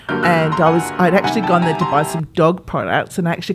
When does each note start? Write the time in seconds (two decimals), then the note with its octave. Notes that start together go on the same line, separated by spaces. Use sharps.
0.09 G2 D3 F#3 A#3 F6 G6
0.23 E6 F#6
0.52 A#5 C6
0.66 F#5 G#5
1.24 C3 D#3 G3 F#5 G#5
1.43 G5 A5
1.62 G#5 A#5
1.81 A#5 C6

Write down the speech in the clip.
and I was I'd actually gone there to buy some dog products and I actually